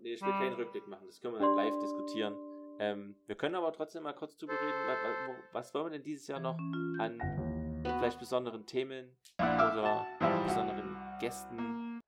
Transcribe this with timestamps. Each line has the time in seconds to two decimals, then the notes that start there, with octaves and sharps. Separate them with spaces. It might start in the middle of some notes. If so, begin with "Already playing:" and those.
0.22 G3
1.40 D4 G4 D5 C6
4.48 A4 C5
6.36 E3
6.59 C#4
6.73 F4
6.94 G6
7.20 G1 F#5 A#6
7.37 D#2 E3
7.85 B3 F#4 B4
9.39 A#1 A#2 D4 E4 F#5
9.58 E5 D6 E6 F6
9.82 F#4 A5
10.20 G#2 E3 F3 G3 E4
10.48 C2 F#4
11.58 A#3